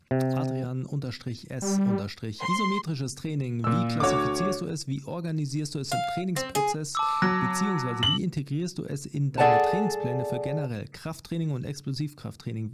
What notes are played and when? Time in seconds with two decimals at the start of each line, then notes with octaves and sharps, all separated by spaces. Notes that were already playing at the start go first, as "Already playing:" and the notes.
0.11 C3
1.62 G3
2.39 C6
3.64 A#2 E6
4.00 D2 F#4 C#5 D6
5.92 F5
6.36 C4
6.55 G#4
6.95 A5 D6 E6
7.22 F#3 A#6
8.03 F#7
9.38 G#4 A4 D5 F#5 G#5 A5